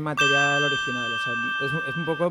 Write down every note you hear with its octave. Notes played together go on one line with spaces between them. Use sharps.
D6 G6 E7 G7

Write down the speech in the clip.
material original. O sea, es, es un poco